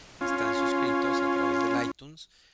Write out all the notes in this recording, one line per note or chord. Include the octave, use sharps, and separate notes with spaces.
C#4 F4